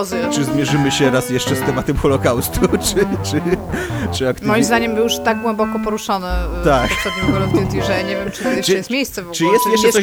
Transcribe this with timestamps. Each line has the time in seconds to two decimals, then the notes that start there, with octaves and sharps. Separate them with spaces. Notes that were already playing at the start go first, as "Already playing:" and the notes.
0.12 A#3
0.23 D4
0.35 A#3
0.47 D#4
0.67 D2
1.04 B3
1.47 C3
1.61 C2
2.09 G2
2.37 E2
2.57 B3
2.69 E2
2.84 E1
2.98 G3
3.14 G2
3.39 F3
3.52 F1
3.69 D#2
3.90 A#2
4.01 F2
4.42 E2
5.28 A3
5.58 A3
6.30 A1
6.77 C6
7.22 E1 C#2 G#2 F#3
7.77 A#3 E4 C5 D5
8.44 B3 C5 D7
9.42 B5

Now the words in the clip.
czy zmierzymy się raz jeszcze z tematem Holokaustu, czy, czy, czy aktywnie... Moim zdaniem był już tak głęboko poruszony e, tak. w poprzednim Call of Duty, że nie wiem, czy jeszcze czy, jest miejsce w ogóle. Czy, jest jeszcze nie coś...